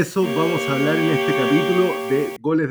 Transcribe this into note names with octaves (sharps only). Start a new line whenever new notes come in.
A#3 G4 C#5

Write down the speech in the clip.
eso vamos a hablar en este capítulo de Goles